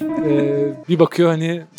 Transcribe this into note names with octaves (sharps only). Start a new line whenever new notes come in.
D#4
E4
D#4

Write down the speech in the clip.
e, bir bakıyor hani